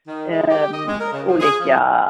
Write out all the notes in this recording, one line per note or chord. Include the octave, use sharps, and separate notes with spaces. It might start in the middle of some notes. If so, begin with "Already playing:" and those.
D#3
G#3
G4
D#5
G#3
A#4
C#3
F3
G#4
F3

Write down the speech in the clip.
eh, olika